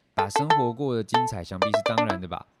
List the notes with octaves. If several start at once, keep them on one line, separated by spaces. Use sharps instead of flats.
A4
A4
A4
A4
D5
E5
D5
D4
E4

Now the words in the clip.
把生活过得精彩，想必是当然的吧。